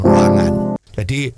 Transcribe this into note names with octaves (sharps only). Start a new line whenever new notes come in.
C3 F3 G#3 D4